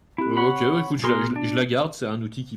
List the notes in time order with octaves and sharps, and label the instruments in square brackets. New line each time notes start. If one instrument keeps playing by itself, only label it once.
[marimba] C4 G4 F#6 [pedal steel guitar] E4
[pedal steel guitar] C#5 F#5 B5
[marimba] B2 B3 F#4 [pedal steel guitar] G#4 A#4 C6
[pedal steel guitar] D4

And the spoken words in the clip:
Euh, ok, ouais, écoute, je la, je la- je la garde, c'est un outil qui